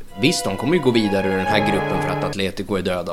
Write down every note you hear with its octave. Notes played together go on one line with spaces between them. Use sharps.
B4 F5 B5
A#4 C#5 G#5
D3 G#3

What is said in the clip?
visst, de kommer ju gå vidare ur den här gruppen för att Atletico är döda